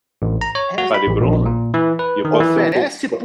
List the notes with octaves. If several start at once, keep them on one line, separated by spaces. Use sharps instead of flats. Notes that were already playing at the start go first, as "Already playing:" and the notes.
A1
A#5
C#5
F#4
B5
A1
A#1
A#2
E3
B4
D#3
E3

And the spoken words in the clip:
Reza Padre Bruno, eu posso oferece um pouco...